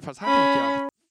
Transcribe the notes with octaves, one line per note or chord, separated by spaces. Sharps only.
C#4 B5